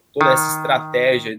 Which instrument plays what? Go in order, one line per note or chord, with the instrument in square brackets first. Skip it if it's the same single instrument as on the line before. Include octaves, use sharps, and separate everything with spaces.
[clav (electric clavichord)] D#3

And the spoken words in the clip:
toda essa estratégia